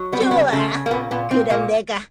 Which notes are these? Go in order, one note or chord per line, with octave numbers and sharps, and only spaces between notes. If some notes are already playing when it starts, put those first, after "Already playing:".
Already playing: F#3
G3 B3
C4
C#3 B3
C#3 A3
C#3
A#3
A#2 B3
A#2 B3
A#2 C4
A#2 A#3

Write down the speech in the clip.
좋아. 그럼 내가